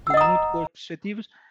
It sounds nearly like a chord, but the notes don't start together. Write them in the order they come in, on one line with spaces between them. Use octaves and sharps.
E6 F#5 D#5 D#6 A#5